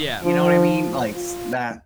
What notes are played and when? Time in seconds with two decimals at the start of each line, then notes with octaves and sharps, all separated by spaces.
0.24 F3
1.15 F4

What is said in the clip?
Yeah. you know what I mean. Like that.